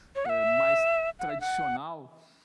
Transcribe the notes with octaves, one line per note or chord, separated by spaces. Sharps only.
C#5
F#5
E5
F#5
E5
F#5